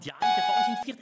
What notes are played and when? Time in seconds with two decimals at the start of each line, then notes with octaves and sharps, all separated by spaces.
0.22 F#5 G#5